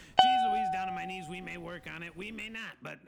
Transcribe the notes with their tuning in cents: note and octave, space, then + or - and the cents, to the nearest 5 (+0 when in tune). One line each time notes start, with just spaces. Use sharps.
F#5 +30